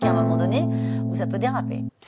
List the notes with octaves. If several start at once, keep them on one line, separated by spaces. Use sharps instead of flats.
A#2 A3 C4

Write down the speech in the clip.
qu'à un moment donné, où ça peut déraper.